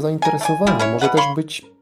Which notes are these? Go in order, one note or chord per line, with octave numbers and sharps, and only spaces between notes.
A#4 G#5
A3 D5 G#5
F3 G3 E4 G#4
C#4 E4 C#5
B2 D4 B4 F#5
C#5 F5 B5 C6